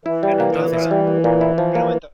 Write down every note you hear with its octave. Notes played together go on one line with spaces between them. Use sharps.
E3 E4
G3
A#3
A#2
E4
G3
A#3
A#2
E4
F3
A#3